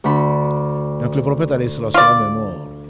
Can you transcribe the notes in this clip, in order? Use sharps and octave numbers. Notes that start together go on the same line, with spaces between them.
D2 D3 B5
F4 D5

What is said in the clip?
Donc le prophète alayhi sallam est mort.